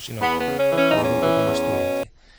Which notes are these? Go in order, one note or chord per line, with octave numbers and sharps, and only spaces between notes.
E2 B3
B3
C#3
C#4
E3
C#4
D#4
E2
C#4
E3
E2
B2